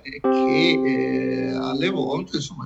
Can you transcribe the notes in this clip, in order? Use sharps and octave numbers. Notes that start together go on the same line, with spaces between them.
C4 G4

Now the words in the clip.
è che eh, alle volte insomma,